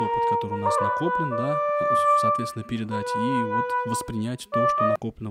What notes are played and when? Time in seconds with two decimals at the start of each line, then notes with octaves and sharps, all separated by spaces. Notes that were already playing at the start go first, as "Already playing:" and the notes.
Already playing: A#4
0.51 A#4
0.66 D5
0.78 B4
1.05 B4
1.32 D5
2.92 B4
4.53 D5
4.79 D#5